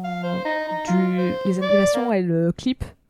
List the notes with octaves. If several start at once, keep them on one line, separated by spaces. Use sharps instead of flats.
F5
C5
D#4
D#4
F4
C5
D5
A#3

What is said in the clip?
on- du les animations elles euh, clippent